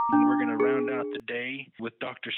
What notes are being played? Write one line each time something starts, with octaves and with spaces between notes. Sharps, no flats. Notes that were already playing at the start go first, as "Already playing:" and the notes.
Already playing: A#5 D6
D4
G#4